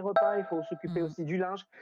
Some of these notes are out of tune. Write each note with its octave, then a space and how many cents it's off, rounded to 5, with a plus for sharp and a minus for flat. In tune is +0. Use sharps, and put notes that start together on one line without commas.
E5 +0 G5 +10